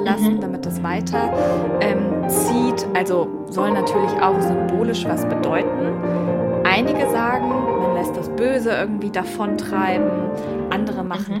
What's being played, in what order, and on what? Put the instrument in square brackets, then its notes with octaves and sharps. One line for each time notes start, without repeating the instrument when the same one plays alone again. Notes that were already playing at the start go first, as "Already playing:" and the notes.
Already playing: [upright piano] D2 D3 A#4 A#5
D3
C4
F2
D#3
F2 G#4 G#5
G5
F4 F5
C5
D#3 D4 D5
C5
D#3 A#4
C5
F2 A#4
C5
D#3 D#4 D#5
G4 G5
D#3 G#4 G#5
A#4 A#5
G3
G3
D4
D#3
D4 C5 C6
A#4 A#5
D#3 A#4 A#5
G#4 G#5
G3 G#4 G#5
G4 G5
F2 G4 G5
F4 F5
G#3
G#3
A#2 D#4 D#5
D4 D5
D4 D#4 D#5
C5
D4 A#4
C5
F3 A#4
C5
F3 D4 D5
C5
A#2 C5
A#4
D#2 C5
C5
G3
D#4 D#5
G#5
D#2 A#4 A#5
G3
G#5
A#5
D#2 C5 C6
A#4 A#5
D#3
C5
D#3 C5
D#2
D3
D4
G#3
F4
G#3 D#4 D#5
G#3 D#4 D#5
C5
G#3 D4 D5
D3
D#2
C4